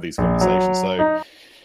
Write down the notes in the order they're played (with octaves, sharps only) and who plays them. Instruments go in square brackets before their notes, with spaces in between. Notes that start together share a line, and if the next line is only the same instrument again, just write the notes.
[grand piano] A#1
F#3
D#4